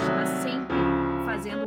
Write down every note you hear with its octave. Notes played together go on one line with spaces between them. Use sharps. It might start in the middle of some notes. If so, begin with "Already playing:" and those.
Already playing: C2 C3 D#3 F#3 A3 D#6
D2 C#3 F3
C#4